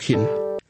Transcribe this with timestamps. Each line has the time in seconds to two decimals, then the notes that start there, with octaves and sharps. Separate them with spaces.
0.13 G3 A4
0.36 A4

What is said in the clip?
hin.